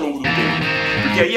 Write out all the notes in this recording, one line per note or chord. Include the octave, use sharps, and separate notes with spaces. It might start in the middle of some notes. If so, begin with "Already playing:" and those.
D#2 E3
D#3 C4
G#2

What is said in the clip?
longo do tempo. Porque aí